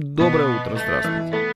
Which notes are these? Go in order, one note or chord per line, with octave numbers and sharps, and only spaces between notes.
B2 B3
A3
E3
A3 B3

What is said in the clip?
Доброе утро. Здравствуйте.